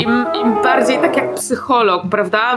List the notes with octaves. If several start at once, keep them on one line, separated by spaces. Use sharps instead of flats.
G#4
E4
G#4
A4
G#4
F4
G#3
E3
D3
C3
B2